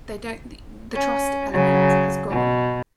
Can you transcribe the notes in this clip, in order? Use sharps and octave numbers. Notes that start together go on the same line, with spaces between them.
C#4
C#3 F#3
B2